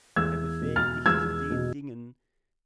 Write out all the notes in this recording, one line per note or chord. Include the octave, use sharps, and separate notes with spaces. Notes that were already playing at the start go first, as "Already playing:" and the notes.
E2 E6 G#6
B2
F6 A6
E2 E6 G#6
B2